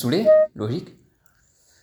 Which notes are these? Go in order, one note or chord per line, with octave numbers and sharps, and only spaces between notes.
D#5